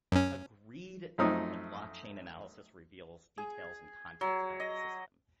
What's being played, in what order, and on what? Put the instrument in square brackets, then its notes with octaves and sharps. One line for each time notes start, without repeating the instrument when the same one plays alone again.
[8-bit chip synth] F#2 C#4
[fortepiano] F#2 F3 A3 C4 D#4 D#6
[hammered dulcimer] G#4
F#3
D#5